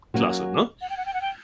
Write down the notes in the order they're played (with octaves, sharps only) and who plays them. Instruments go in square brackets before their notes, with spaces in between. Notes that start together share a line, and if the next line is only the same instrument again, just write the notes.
[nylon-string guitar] F#3 A#3 C#4
[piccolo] F#5
G5
F#5
G5
F#5
G5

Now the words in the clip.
klasse. Ne?